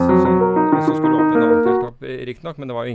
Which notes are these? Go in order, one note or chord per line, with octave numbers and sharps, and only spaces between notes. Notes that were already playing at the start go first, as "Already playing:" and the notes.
Already playing: F2
F#3
F#3
A#4
D#4
D#3
D#3
D#4
D#4
A#3
A#4
F#4